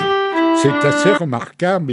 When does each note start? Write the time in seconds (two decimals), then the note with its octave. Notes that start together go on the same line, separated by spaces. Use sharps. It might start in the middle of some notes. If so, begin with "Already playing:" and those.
Already playing: G4
0.34 E4
0.68 D4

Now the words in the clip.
c'est assez remarquable.